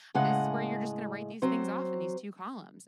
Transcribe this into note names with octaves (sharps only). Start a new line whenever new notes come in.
A2 C#3 G#3 D#5 F#5
F#3 C4 C5